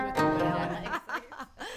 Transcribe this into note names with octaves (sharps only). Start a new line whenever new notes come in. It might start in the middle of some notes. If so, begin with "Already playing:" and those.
Already playing: C4
C3 D#3 D#4
F3